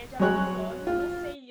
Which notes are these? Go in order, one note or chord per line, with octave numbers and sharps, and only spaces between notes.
F#3 G#3 C#5 F#6
F4